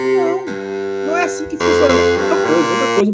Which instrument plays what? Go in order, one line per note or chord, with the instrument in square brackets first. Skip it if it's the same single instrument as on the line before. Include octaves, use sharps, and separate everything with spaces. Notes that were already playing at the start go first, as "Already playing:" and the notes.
Already playing: [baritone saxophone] C3
G2
F2
F2
G2
A#2